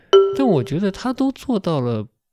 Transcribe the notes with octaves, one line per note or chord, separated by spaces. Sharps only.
G4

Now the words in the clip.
但我觉得他都做到了